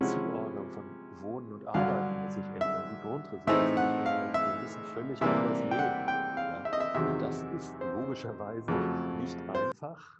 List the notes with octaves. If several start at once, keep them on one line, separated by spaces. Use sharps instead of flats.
C3 F3 G#3 C#4 E4 F#5
G2 D3 F#3 F5
E5
A2 E3 A3 C4 D#4 E5
F#5
F5
E5
C3 E3 G3 A#3 D4 E5
G5
F#5
G5
F5
E5
D#5
E5
E2 C3 D#3 F#3 E5
C5
F2 C#3 F#3 A3
C5